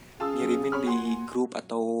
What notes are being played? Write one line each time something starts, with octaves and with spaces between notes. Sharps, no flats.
C#4 F4 G#4 A5 E6
C#5 B5 F6
A#3 F#4 G#5 C6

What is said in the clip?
ngirimin di grup atau